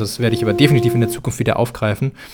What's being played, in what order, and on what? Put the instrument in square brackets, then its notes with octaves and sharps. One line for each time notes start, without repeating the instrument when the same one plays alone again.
[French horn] F4